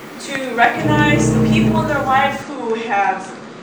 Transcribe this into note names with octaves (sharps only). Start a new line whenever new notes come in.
B1 A2 C3 D#3 G#3 A3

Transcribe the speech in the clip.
to recognize the people in their life who have